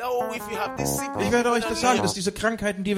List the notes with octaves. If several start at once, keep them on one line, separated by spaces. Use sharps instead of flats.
A3
G#3
A4
C4
C#2
C#4
G#2
C#3
F#5
E4
G3
G#2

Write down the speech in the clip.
Oh, if you have this sickness, Ich werde euch das sagen, dass diese Krankheiten, die